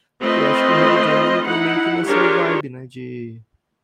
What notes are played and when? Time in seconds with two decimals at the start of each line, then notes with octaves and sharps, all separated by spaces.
0.21 A3 C4 F4 B4 D#5 C6
1.46 D#4 E4 F#5
2.07 D4 F4 G4 G#4 A#4 C#5